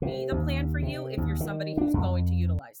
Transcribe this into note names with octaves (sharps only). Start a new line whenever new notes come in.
C3
D#2
C3
D#2
D#3
D4
F2